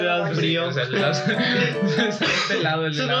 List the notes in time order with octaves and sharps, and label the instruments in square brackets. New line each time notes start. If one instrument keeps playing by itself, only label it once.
[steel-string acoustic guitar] F#3 F#4 D5
[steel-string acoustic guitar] D#2 B3 [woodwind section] F#3 E5
[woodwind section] B4
[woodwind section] E3 A3 D5 [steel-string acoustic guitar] E4 A4
[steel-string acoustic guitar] G#3 A#3 [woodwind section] D#5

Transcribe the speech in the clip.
helado no es frío. O sea, el helado. Helado, el Su helado.